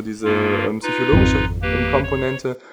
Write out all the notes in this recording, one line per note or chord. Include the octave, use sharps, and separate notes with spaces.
G2 A#3 F4
D#4 F4 B4
G#1 F2
A#3 G4 B4
C#5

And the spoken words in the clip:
diese ähm, psychologische ähm, Komponente,